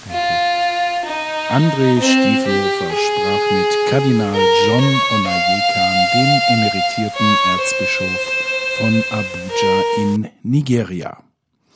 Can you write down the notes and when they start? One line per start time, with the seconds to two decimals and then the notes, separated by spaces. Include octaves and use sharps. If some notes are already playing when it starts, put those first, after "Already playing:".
0.12 F4
1.06 D#4
1.99 C4
2.46 G4
2.93 G#4
4.33 A#4
4.81 C#5
5.27 F5
7.15 C#5
7.62 C5
9.50 A#4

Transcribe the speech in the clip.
Thank you. André Stiefenhofer sprach mit Kardinal John Onayekan, dem emeritierten Erzbischof von Abuja in Nigeria.